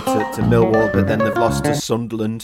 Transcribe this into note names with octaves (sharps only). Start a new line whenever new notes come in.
C4
A#5
A#1
F#3
D5
G2
C#3
C#5
F4
C#2
D3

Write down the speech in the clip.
to, to Millwall, but then they've lost to Sunderland,